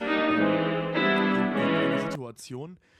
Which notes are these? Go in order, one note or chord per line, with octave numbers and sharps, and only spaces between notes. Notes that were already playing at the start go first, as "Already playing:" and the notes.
Already playing: G3 A#3 D4
D#4
E3 G#3 C4
G3 B3 D4 E4
E3 G#3 C#4